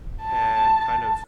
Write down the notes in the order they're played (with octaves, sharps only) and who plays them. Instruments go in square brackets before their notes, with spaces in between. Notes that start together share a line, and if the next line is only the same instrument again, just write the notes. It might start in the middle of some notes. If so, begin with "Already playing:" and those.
[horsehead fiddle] A5